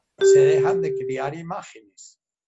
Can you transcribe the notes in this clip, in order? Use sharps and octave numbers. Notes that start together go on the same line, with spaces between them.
G4